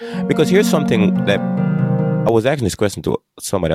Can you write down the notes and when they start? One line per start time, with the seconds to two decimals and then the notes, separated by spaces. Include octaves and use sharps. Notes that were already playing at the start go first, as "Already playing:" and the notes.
Already playing: A#3
0.13 F#3
0.33 A#3
0.54 A#3
0.75 A#3
0.95 F#3
1.15 C3
1.37 G3
1.57 D#3
1.79 C3
1.99 D#3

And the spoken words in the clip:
Because here's something that I was asking this question to somebody.